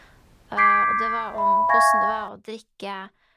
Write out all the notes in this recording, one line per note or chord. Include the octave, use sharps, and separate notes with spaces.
D6 G6 G#6 B6 C7 D7
E5 B5
E5 F5 G#5 C#6 G#6 A#6